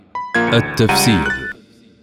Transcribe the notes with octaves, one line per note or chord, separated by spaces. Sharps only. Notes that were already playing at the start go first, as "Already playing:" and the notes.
B5
A#1 A#3 F4 G#6
A1 D2 C#7
C#2 G3 F#5 A#5 D#7
F#6 A6